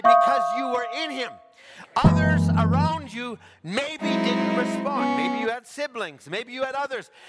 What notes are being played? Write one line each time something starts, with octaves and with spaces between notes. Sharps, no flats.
E5 F5 C#6 D#6 G6
F#2 E3 G#3 A#3
F#3 G#3 C4 D#4 E4
B3 C#4